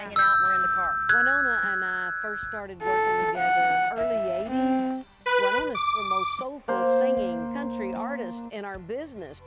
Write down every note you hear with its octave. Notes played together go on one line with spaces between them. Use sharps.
E6 G6
F#6 G#6
A4
F#5
E5
C4
B4
D6
A#3 C5